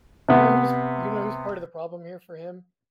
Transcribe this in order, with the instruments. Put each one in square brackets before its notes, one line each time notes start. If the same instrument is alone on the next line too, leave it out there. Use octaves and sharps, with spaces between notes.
[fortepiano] C3 B3